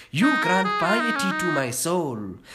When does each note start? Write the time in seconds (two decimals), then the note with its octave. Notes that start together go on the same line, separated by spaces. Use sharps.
0.22 D#4
0.44 A#4
0.64 G#4
0.85 F4
1.00 D#4
1.15 C#4
1.31 D#4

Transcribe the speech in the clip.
You grant piety to my soul.